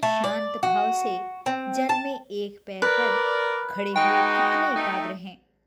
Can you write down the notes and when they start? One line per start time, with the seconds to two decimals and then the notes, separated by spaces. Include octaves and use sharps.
0.03 A3
0.24 D5
0.63 F#4
1.46 C4
1.89 A5
2.82 A#4 B4 D5
3.96 G#3 D#4 F#4 G5
4.75 A3 D#4